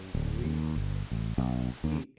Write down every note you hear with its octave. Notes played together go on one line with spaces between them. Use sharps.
D1
D#2
G1
A1
B1
D#2